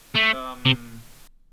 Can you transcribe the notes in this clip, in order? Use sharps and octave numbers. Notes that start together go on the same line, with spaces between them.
A3
C3